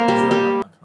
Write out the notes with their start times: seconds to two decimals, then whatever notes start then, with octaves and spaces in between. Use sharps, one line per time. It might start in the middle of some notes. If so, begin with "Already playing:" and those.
Already playing: A#3 A#4 C5
0.08 G3 G4
0.31 G3 G4